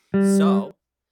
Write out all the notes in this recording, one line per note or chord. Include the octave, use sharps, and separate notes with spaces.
G3